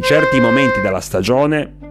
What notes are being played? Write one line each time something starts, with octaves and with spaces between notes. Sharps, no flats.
C5